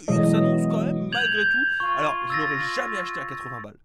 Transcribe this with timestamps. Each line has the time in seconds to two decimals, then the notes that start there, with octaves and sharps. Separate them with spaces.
0.08 B2 E3 F#3 G#3 D#5
1.12 G6 G#6 F7 F#7
1.80 F4 C#6
2.30 E6 A6 A#6